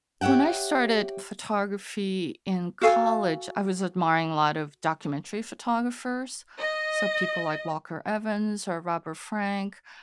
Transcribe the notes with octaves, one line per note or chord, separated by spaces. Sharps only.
G4 C#5 E5 F#5 G5
F#4 A4 F5 G#5
D#5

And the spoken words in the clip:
When I started photography in college, I was admiring a lot of documentary photographers. So people like Walker Evans or Robert Frank.